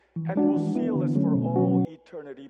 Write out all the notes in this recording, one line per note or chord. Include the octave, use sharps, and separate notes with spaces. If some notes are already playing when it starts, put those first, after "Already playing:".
E3
G#3 D4 F#4
E3
B3 E4
D3
F#3 A3 C#4
B2
F#3 C#4 F#4